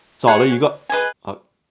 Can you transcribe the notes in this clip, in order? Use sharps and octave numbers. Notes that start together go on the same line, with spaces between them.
G#4 C#5 F#5
G#4 B4 D#5 G#5